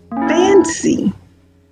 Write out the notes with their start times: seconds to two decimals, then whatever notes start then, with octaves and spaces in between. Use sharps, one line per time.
0.12 A#3
0.17 C#4
0.22 E4
0.27 D4
0.32 E4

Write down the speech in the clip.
fancy